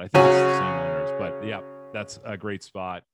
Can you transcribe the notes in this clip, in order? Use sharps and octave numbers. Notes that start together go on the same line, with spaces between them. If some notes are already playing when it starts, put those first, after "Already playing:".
C#3 F#3 C#4 F#4 G#5